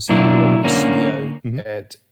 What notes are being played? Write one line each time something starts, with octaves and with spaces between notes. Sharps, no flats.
B2 F#3 A#3 D4 E4
D3 A#3 C#4